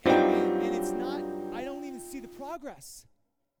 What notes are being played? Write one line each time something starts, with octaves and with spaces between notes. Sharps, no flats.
G2 F#3 G3 C4 D#4 F4 G5